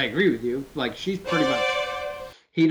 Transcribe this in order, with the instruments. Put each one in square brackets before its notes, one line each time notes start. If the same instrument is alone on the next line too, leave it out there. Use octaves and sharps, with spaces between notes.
[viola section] C5 [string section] D5 F#5